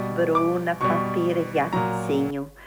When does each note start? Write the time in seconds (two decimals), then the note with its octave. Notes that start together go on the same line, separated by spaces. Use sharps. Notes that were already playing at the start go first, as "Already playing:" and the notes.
Already playing: B2 G3
0.35 D6
0.81 B2 G3 C#6
1.73 A#2 F#3 A#5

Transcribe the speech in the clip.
brūna papīra jaciņu